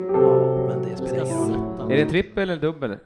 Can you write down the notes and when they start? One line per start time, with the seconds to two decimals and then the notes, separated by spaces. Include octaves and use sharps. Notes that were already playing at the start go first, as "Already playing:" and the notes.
Already playing: F#3
0.09 G4
0.14 C3 A4
0.35 F#3
0.56 F#3
0.77 F#3
0.97 C3
1.18 F#3
1.30 E4
1.38 A2 F#4
1.60 F#3
1.80 A2
1.90 D#4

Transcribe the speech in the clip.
Ja, men det spelar ingen roll. Är det en trippel eller dubbel?